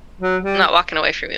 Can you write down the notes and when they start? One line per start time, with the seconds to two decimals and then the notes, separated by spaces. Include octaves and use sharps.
0.21 F#3
0.43 G3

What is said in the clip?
I'm not walking away from you.